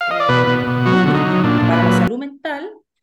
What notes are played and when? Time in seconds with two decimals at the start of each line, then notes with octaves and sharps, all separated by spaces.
0.01 F5
0.11 D#5
0.20 D5
0.29 B2 B4
0.47 B2
0.67 B2
0.86 F#3 F#4
1.06 D3
1.14 D#4
1.25 F#3
1.44 A#2 D4
1.62 A#2
1.72 B4
1.82 F#3